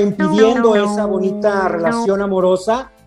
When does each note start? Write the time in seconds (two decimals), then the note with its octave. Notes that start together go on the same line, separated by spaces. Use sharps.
0.20 D#4
0.38 C4
0.56 A#3
0.75 G#3
1.86 A#3